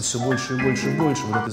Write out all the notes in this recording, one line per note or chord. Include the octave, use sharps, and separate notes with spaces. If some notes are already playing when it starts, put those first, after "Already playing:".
D5 E5 F#5
D6 G6 G#6
E2 G3 G#3 B6 C7 D#7
D#3 G#3 F4
F#5 B5
A#4 F#5 C6 D6 F#6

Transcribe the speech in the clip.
все больше и больше и больше, вот этой